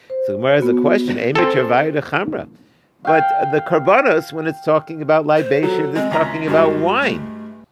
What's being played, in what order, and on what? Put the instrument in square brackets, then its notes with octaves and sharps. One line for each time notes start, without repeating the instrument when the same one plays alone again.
[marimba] C5
B3 F#4
[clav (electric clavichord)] C4 G#4 A4
[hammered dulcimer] F5 G5
[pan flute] C5
[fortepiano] F#3 [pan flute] A4
[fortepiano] G#3 [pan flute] C4
[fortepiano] C#2 A#5 [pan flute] E5
[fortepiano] G2 G#3 [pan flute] F#4
[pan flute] A3